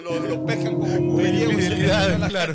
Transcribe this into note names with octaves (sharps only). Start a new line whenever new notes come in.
C3 D#3
C#3 F3
D#3
A#2 C#3
G#2 C3
F2 G#2
F2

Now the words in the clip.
lo- lo pescan como mujeriego. se le infidelidad, quitan las claro.